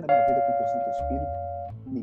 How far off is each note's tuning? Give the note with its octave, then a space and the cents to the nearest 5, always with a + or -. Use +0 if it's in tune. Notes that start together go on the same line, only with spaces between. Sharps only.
C#5 +35 F5 +0